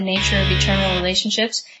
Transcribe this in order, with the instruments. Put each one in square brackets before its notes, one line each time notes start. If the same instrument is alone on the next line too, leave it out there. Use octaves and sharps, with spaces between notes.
[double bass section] C#2 [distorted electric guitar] C#3 G#3